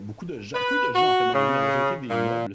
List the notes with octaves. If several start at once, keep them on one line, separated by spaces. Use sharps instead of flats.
B4
F#4
C#3
A#2